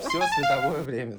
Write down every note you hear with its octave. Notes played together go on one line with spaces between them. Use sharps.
C6
G#5
A5
F5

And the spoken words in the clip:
Все световое время.